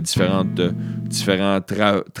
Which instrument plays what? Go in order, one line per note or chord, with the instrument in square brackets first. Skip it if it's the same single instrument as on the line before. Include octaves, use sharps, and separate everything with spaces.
[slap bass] A#2 E3 G#3 A3